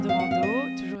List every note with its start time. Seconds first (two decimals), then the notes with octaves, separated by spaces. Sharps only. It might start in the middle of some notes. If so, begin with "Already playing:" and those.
Already playing: F3 G#3 C4
0.09 F5
0.19 F#5
0.31 F5
0.43 D#5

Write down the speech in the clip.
de rando, toujours